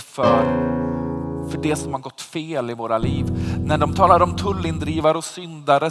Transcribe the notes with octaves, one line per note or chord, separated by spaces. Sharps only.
E2 C#3 C5
E1 F#2 B2 E3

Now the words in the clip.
för, för det som har gått fel i våra liv. När de talar om tullindrivare och syndare